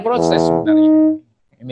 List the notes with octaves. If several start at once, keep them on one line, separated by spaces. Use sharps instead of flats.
E2
D#4